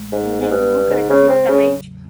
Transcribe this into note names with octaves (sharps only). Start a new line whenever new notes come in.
G#2
G#2
G2
G#2
C#3
C4
C#3